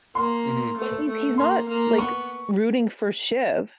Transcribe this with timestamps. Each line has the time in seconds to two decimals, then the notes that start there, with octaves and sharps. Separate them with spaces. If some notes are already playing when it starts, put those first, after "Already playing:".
0.15 A#3 C6
0.77 A3
1.07 A3
1.38 A#3 C6
1.68 A#3
1.98 B3 C#6